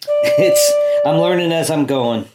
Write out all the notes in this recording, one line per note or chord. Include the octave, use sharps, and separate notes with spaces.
D5